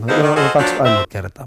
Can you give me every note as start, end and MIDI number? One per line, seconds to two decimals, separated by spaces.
0.08 0.21 39
0.08 0.21 52
0.08 0.21 53
0.08 0.21 56
0.08 0.21 59
0.08 0.21 72
0.23 0.33 51
0.36 0.52 66
0.36 0.52 68
0.36 0.52 69
0.36 0.52 72
0.36 0.52 75
0.36 0.52 77
0.59 0.76 46
0.59 0.76 53
0.59 0.76 54
0.59 0.76 62
0.85 1.02 38
0.85 1.02 60
0.85 1.02 76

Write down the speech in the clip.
No, no, no kaksi ainoa kertaa.